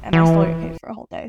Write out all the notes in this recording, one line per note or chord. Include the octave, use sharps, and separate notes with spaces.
E3